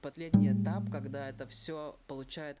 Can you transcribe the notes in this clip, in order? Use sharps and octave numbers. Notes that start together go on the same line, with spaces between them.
A2 G3 G#3